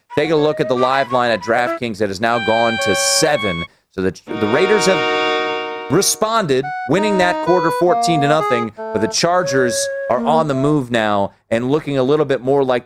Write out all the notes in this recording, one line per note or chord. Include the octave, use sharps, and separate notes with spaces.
B5
F#5
C#5
D#5
D#5
D6
B5
C#6
B5
B5
D5
E4
G5
C#5
C#6
D#4 F#4 A#4
F#5
D#4
B4
A#3
G#4
A3
C#5
A#3
E5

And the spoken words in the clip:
Take a look at the live line at DraftKings that has now gone to seven. So the, the Raiders have responded, winning that quarter 14 to nothing. But the Chargers are on the move now and looking a little bit more like